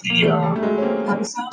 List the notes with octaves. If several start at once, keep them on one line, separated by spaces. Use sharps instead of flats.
A#3
G3 A3
G3
A3
F#3 G#3
C#4
A#3 C4